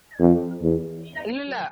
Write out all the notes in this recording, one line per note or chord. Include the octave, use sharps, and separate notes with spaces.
F2
E2